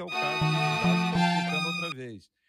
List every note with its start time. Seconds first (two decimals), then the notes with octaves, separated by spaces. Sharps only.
0.11 A3 F#4 D#6
0.41 D#3
0.84 F3
1.15 F3 F5 G5 A5
1.50 D#6